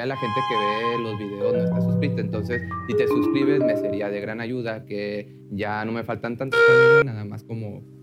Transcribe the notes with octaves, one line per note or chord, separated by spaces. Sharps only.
G#5 C6
B4
F3
A2
C#3
F#2
A#6
D6
G#4
D4
E4
G4
D#5
A#4